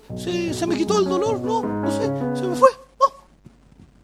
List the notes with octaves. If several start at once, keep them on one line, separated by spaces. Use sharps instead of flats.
B1
F#3
B1
G#3
F#2
C#4
B2
B3
G#2
C#4
C#3
B3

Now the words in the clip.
se, me quitó el dolor, no, no sé, se me fue.